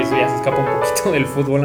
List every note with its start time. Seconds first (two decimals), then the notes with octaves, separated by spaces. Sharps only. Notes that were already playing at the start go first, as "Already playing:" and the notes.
Already playing: C#4 E4
0.12 E4 G#4
0.52 G#4 B4
0.66 A4 C#5
0.82 B4 D5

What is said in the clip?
eso ya se escapa un poquito del fútbol,